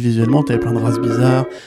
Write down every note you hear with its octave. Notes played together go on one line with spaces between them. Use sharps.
D#4
C#4
F4 A4
C#4
F#4
C#4 F4
F#4
F4 A4
C5 D#5